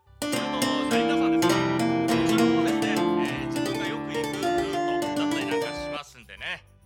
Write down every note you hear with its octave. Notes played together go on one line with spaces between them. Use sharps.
D4
D2 D3 C4
C4
E2 E3 A#3
F3
F2 C3 E3 G3
A#3
F2 C3 E3 A#3
A3
A#3
D2 D3 A3
A3
F3
D2 C3 E3
D4
G4
A4
D2 D3
A#4
A4
G4
E2 D3 F4
G4
F4
G2 D3 D4
D4
E4
G4
A#4
F2 D3 D5